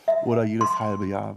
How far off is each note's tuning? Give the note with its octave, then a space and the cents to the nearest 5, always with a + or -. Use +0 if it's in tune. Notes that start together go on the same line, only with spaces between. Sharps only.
E5 +0
C6 +0